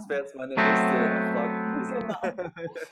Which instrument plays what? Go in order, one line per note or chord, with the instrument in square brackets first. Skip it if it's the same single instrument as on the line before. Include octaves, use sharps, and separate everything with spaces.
[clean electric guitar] F#3 A3 B3 C4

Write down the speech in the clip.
ist. Das wäre jetzt meine nächste genau. Frage. Genau.